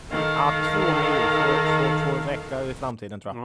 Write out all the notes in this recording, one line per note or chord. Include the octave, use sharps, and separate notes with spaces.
D#3 A4 F5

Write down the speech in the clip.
ja, två mil får, får, får räcka i framtiden tror jag.